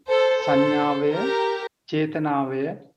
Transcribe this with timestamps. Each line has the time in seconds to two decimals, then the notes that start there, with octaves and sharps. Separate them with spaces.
0.08 A4 C5
0.43 A4 C5
1.12 G4 A#4